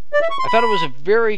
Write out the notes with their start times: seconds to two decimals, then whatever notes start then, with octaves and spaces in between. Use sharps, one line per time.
0.13 D5
0.22 E5
0.30 C#6
0.39 C6
0.47 B5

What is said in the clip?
I thought it was a very